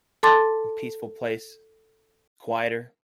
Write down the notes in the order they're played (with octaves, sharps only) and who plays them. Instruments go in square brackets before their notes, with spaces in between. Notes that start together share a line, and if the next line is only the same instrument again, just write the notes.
[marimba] A4 A5 C6 D6 A6